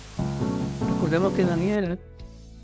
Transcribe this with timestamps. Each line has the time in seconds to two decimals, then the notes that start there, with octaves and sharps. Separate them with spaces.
0.19 C#2
0.40 B2 F#3 A3 C#4
0.61 C#2
0.81 B2 F#3 A3 C#4
1.01 C#2
1.22 C#3 F#3 B3 D4
1.43 C#2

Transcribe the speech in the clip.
recordemos que Daniel